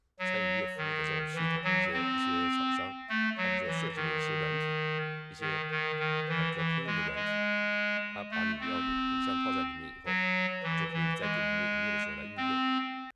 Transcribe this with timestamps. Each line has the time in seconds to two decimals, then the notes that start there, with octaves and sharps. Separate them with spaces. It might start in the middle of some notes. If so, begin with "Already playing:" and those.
0.19 F#3
0.77 D#3
1.35 E3
1.64 F#3
1.93 C4
3.09 A3
3.37 F#3
3.67 E3
3.95 D#3
5.41 D#3
5.71 D#3
5.99 D#3
6.28 E3
6.57 E3
6.86 G#3
7.15 G#3
8.31 A3
8.61 C4
10.06 F#3
10.63 E3
10.93 E3
11.21 G#3
12.37 C4